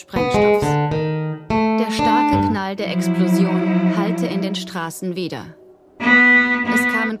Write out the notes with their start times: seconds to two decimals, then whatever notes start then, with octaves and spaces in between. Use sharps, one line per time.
0.16 B3
0.34 G#3
0.62 D3
0.91 D#3
1.50 A3
1.99 D4
2.33 G2
2.80 F3 F#3 E4
6.01 B3
6.66 B3